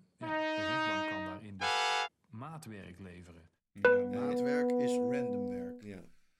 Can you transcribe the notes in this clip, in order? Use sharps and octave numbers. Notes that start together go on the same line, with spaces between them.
D#4
G4 A4 B4 F5 F#5 G#5
B3 B4